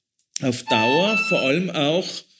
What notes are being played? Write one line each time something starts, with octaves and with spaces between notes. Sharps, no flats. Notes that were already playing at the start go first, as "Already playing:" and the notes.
A5
E6